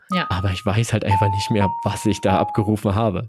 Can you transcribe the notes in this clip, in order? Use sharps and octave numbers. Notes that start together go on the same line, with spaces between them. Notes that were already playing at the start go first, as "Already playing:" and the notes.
D#6
A5
A#5
G#5